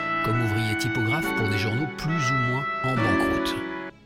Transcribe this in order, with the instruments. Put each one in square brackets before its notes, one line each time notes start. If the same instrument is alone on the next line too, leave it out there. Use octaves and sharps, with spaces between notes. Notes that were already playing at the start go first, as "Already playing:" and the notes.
Already playing: [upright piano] A2 E3 D4 [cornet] E5
[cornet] F#5
[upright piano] G3 C#4 F#4 A4
[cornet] E5
E5
[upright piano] F#3 C#4 E4 [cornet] D5
[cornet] B4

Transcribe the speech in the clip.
comme ouvrier typographe pour des journaux plus ou moins en banqueroute.